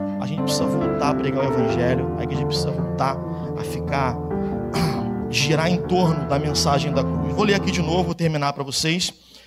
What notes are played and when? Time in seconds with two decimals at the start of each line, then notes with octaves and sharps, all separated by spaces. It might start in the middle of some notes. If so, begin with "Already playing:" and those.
Already playing: G2 D4
0.15 G2
0.38 D3 C4
0.48 D4
0.59 G2 C4
0.73 F4
0.81 D2 E4
1.03 C3
1.25 D2
1.39 A#4
1.46 D2 A4
1.59 G4
1.69 E2 F4
1.90 D3
2.13 D3
2.35 D3
2.56 F2
2.78 F2
3.00 F2
3.22 E3
3.43 D3
3.66 E2
3.87 D3
4.10 D3
4.30 C2 G4
4.52 A#2
4.75 A#2 G4
4.97 A#2
5.18 D2
5.40 D3
5.62 D2
5.84 D2
6.05 E3 E4
6.27 E2
6.49 E2
6.72 E2
6.93 E2 C4
7.15 D3
7.36 E2
7.59 E2
7.80 D3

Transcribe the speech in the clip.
a gente precisa voltar a pregar o evangelho, a igreja precisa voltar a ficar, girar em torno da mensagem da cruz. Vou ler aqui de novo, vou terminar para vocês.